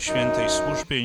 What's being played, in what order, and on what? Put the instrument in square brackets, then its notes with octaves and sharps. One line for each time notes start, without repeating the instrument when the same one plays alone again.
[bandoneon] F#2 D#4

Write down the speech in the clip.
świętej służbie,